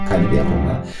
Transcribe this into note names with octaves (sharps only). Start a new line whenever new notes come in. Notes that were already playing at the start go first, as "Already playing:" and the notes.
Already playing: G3 G4
F2 C3 F3